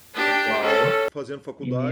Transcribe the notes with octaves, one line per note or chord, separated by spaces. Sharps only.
D4 G4
C#4 A4